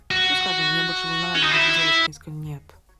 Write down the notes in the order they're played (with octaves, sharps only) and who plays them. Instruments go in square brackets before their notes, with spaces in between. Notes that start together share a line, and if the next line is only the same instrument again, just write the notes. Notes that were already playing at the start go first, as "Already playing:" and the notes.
[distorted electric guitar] F#4
C#4
D#4
E4